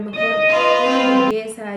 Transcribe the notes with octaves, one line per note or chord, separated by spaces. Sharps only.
D#5
F4 B4
C4